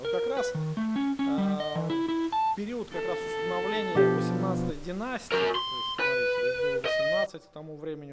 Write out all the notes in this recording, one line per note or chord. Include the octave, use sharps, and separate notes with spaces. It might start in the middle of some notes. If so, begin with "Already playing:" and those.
A#4
B4
D#3
A3
C#4
C#4
G3
D#5
E3
E4
E4
A5
A4
B2 F3 D4 G4
F#4 A#4
C6
B4
D#5